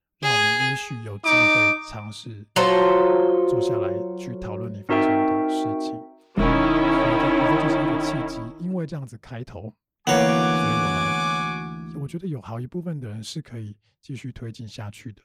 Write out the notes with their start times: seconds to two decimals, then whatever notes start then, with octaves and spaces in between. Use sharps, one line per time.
0.23 G#4
1.23 D#4 D6
2.56 F#3 F4 A4 C5
4.89 C4 D#4 F#4 A#4 E5 G5
6.38 E1 D#3 C#4 E4
10.07 D2 E3 A#3 B3 F#4 C#5 G#5 D6